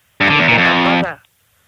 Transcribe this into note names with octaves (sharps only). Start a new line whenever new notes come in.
G2
D3
E2
A#2
F2